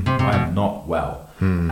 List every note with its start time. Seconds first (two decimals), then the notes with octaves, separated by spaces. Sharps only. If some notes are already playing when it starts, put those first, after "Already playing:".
0.06 C3
0.19 C3
0.32 B2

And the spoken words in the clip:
I am not well Mm.